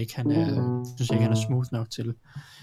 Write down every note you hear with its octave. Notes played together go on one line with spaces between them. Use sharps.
D3
E3
C#3
B2
A2